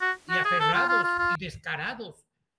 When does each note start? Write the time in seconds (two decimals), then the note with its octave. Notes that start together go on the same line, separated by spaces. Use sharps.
0.01 F#4
0.30 F#4
0.45 G#4
0.60 A4
0.74 F4
0.88 F4
1.03 F4
1.18 F4